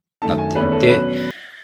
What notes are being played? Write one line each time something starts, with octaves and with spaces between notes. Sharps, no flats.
F#2 D#3 A3 D#4 A5
G#5
E2 D#3 A3 C#4 B4
A4
C#5
B2 F#3 C#4 B4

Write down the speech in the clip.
なっていて、